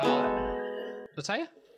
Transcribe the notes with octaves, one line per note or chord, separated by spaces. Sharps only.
G#3 B3 F#4 A4